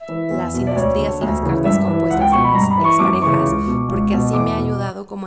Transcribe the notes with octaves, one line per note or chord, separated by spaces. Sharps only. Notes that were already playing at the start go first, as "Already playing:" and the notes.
Already playing: E5
E3
E2
B2
D5
D2 C#5
D3
D2
C#3 E3
G2 E5
E3
C#2 F#5
G5
B2 C#6
B5
G2 A#5
B5
E3
C#6
F#2 D6
C#3 E3 C#6
C#2
B2
C#2
B2
E2 D6
B2